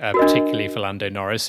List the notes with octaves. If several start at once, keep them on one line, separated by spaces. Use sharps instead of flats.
D4 F#4 A#4 D#5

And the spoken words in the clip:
uh, particularly for Lando Norris.